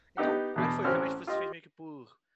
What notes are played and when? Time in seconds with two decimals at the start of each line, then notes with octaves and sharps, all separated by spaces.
0.17 B3 D#4 G4 F#5
0.56 E2 B2
0.84 A1 C4 C#4 F#4 F6
1.27 F4 G4 D#5